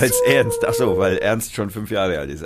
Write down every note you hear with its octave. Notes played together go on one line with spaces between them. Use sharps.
B4
A#4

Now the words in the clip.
Weil es ernst, ach so, weil Ernst schon fünf Jahre alt ist.